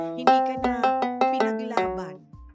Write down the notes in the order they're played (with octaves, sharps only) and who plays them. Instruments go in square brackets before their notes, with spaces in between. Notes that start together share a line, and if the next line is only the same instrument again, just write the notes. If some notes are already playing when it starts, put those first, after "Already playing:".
Already playing: [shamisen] E3
C4
B3
C4
B3
C4
A3
F#3